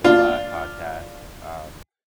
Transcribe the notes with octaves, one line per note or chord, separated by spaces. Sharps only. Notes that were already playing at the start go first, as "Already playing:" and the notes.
D4 F4